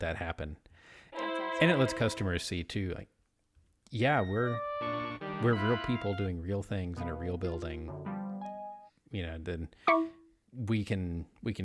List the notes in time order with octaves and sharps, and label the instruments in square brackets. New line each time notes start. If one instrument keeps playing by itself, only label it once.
[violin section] E4 C5
[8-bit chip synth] A#6
[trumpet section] D5
[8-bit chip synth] A#2 D4 C#6
[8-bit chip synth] D#3 G3 [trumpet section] D4 G4
[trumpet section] E4 F4 [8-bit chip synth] B5 F#6
[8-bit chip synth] F5
[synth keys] B2 B3 B4 F5
F4
F#2 A2 D3
F3 G3 B3
D#5 G#5
[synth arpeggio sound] E4 C#6 D6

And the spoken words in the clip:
that happen. That's awesome. and it lets customers see too like yeah we're we're real people doing real things in a real building you know then we can we can